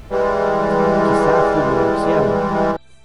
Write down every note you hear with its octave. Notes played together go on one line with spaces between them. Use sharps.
E3 G3 G#3